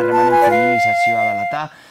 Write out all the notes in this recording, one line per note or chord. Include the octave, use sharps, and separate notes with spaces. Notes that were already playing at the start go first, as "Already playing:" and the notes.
Already playing: F4 B4
A5
G#5
D5
F5